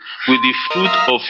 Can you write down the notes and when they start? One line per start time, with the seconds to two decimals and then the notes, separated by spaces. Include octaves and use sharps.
0.28 C6
0.56 C6
0.70 A#4 D#5
0.85 E5 F5 A#5 D#6